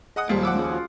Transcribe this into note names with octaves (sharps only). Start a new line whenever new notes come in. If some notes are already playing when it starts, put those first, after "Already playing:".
G#4 D#5 F#5 D#6
D#2 A#2 F3 G3 G#3 F4
F#5 D6 E6
C#4 F4 G#4
F4 F#4